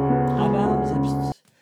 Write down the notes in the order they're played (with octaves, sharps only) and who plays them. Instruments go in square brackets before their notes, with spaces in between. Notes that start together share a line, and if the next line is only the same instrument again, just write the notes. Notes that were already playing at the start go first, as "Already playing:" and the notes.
Already playing: [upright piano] D2 C#3
B3
G#3
D2
C#3